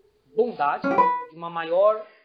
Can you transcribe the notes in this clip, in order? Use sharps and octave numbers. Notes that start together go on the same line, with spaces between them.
C#4
G4
B4